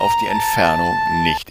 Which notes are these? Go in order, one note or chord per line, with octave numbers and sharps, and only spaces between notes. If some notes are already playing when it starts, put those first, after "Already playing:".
Already playing: A#5
A5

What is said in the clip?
auf die Entfernung nicht